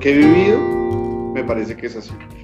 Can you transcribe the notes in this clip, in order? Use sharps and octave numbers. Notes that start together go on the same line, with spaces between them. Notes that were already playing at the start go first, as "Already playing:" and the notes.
F2 A#2 G4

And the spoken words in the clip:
que he vivido, me parece que es así.